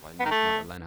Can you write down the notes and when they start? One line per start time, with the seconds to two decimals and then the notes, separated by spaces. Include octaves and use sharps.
0.19 B3
0.25 D#3
0.31 A3